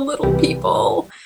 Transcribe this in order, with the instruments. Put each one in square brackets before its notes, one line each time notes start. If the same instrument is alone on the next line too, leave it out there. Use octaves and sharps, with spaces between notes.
[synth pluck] C2 C3 E3 G3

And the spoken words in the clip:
little people.